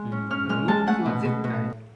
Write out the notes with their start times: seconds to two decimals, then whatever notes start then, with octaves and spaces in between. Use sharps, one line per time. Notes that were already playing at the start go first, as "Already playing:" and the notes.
Already playing: G#3
0.12 C#4
0.30 C#4 F6
0.49 G#3 F6
0.68 G#3 A5
0.87 A3 F#5
1.06 B2
1.25 B2
1.44 B2